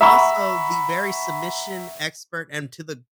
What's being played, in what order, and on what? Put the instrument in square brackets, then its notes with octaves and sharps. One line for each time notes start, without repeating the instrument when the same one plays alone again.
[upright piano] E5 F#5 A#5 B5 C#6 E6